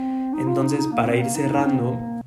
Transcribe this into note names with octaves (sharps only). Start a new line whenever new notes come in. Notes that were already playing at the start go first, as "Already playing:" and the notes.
Already playing: C4
D#4
F4
D#4
D#4
A#3
C4
C4
A#3
D#4
D#4
C4
A#3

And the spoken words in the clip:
Entonces, para ir cerrando,